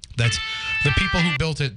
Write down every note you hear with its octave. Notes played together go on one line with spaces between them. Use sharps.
A4
G4
D4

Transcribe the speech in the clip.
That's the people who built it.